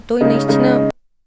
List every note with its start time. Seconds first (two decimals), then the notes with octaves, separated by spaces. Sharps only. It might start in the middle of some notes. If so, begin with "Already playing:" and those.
0.21 C#3 G#3 D#4
0.35 C#4
0.49 C#3 G#3 D#4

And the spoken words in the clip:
Той наистина